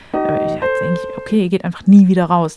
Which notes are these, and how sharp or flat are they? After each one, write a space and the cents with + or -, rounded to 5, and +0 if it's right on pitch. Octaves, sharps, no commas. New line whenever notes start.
D#4 +0 G4 -45 D#5 +0
A4 +15 C5 +0